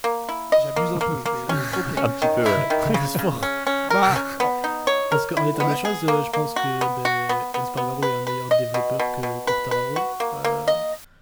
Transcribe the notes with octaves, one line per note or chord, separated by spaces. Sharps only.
A#3
E4
D#5
A#3
A#3
A#3
C#4
C#4
C#4
D#3
E4
D#3
C#3
C#3
C#4
C#4
A#4
C#4
B3
D#4
C#5
A#4
E4
B3
G#4
A#3
A#3
F#4
B3
F#4
B3
B3
B3
B4
B4
D#5
B2
B2
B2
B4
B4
F#4
A#3
A#3
D#5